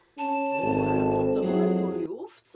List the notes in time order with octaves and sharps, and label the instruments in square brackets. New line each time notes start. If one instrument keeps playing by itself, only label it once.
[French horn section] C#4 [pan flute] A5
[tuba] G#1 [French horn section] C4 A4
[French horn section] F2 E4 [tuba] F#3 [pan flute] G#4